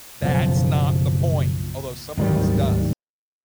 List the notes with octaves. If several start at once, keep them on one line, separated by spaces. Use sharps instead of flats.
F#1 B1 F3
D1 G#2 D#3 G3